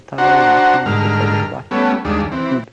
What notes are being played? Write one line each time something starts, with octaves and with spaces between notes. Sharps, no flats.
D4 F#4 C5 F#5 A#5
G#2 D3 G3 A#4 F6
G3 A3 B3 C#4
D#2 G3 G#3 D4
E3 C4